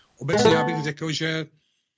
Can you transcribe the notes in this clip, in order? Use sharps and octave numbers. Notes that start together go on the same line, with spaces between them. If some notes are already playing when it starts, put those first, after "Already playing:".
G#3
B3
A3
B3